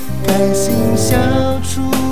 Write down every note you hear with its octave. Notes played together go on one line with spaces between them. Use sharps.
G3
A2
C4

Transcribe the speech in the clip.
开心笑出